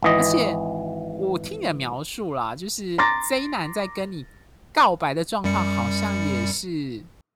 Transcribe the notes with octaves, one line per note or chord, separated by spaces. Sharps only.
G#1 E3 D#5
A#5 C6 D6 A6 A#6
F#2 G3 C#7